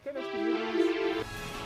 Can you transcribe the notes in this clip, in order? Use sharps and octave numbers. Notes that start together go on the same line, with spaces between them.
E4 G4
F4 A4